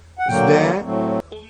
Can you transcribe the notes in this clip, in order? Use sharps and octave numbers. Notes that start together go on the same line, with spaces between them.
F#5
D3 F#3 A#3 G5
A2 F#3 A3 C4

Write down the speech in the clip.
zde